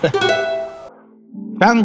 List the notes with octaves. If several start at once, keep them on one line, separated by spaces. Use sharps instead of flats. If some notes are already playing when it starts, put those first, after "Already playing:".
G4
F#4
E5